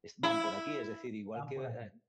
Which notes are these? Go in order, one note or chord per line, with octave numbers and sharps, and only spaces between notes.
E4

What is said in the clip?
van por aquí. Es decir, igual que